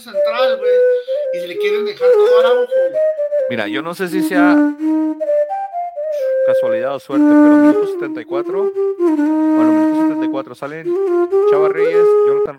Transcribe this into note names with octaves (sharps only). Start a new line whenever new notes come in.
D5
C5
B4
C5
D5
C5
G#4
B4
G#4
B4
C5
B4
C5
D#5
D5
D5
C5
D#4
D#4
D4
D#4
D#5
D5
G5
F5
D5
D#5
D5
C5
D4
G#4
G4
F4
D#4
F4
F4
G4
G4
F4
D#4
D4
D#4
F4
G4
F4
G4
G#4
G4
G#4
B4
G#4